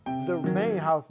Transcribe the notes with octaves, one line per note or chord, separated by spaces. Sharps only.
C3 G5
D#3 F#3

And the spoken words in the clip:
the main house